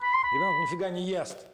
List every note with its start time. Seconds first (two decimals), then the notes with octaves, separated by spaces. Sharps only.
0.02 B5
0.14 C6
0.24 B5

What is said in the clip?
ребенок нифига не ест.